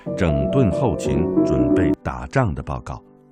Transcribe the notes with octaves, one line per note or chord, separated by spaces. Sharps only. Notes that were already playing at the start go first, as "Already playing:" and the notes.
F#1 D5
E5
F#2 F#3
D5
F#1 D5
C5
F#2 F#3
F#4
F#1 E4
D4
F#3 D4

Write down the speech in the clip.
整顿后勤，准备打仗”的报告。